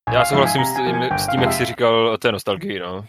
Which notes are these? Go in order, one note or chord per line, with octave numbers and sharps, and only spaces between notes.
A#1 G#5
F5
G#2 F3 G#3 E5
G#5
C3 A#5
G#5
F3 A#3
G#5
G1 G5
F5
F2 C3 F3 G#3
E5